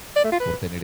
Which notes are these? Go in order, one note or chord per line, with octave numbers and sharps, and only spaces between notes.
D5
A3
F4
B4